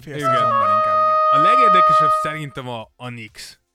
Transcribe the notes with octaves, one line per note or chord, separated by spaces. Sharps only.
E5
D#5
C#5
D#5